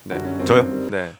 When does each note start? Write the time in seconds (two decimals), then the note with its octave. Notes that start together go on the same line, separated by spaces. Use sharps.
0.10 F#2 D3 G3 F#4
0.25 C#4
0.39 G2 D#3 F#3 C4
0.70 D#3 G3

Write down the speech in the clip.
네. 저요? 네.